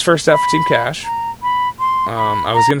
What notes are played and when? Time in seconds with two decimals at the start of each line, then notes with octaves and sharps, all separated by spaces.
0.31 B5
1.04 A#5
1.43 B5
1.80 C6
2.17 B5
2.54 A#5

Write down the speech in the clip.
first out for Team Cash. Um, I was going